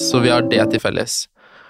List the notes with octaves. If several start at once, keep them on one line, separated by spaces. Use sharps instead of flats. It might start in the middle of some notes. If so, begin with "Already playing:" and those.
Already playing: E3 C#4
C4
E3
C#4
A2 D4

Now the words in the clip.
Så vi har det til felles.